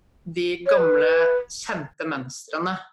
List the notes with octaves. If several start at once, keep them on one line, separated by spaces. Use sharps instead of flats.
C#5
B4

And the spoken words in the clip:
de gamle, kjente mønstrene